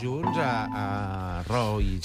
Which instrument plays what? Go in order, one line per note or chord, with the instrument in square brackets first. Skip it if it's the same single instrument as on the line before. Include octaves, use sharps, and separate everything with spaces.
[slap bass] A2 A#3 [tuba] C4 [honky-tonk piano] A5 B5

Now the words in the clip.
junts a, a Royce.